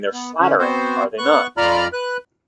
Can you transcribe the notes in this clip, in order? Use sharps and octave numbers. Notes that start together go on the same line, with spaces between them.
B3
D3 C#4
B3 C4 F#4 C5
B3 C#6 F#6
F2 F4 D5 A#5 B5 F6
B4 F#6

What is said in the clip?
They're flattering, are they not?